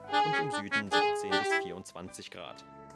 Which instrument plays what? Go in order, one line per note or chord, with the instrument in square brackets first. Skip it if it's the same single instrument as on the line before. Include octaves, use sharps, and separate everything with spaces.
[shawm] D4 [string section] G#4
[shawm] C#4
D4
C#4
[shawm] D4 [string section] G#4
[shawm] D4 [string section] G4
[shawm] E4